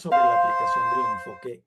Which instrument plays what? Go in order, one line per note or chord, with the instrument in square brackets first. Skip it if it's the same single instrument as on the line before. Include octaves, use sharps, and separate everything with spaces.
[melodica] C5 [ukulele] F5